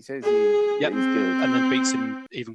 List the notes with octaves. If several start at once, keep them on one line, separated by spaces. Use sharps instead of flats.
G#4
C4